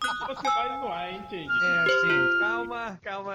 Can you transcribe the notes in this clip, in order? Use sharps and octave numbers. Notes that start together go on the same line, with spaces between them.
D#6 F#6
G#5 E6
F6
G4 C5
F4